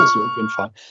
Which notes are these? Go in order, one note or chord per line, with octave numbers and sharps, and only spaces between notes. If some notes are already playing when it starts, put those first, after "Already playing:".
Already playing: C#6 F6